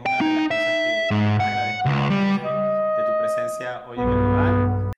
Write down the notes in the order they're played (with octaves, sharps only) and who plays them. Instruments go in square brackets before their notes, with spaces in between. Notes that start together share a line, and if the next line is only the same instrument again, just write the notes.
[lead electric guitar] G5
D#4
E5
G#2
F#5
C#2
G3
[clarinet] D#5
[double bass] B1 G2 [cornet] B3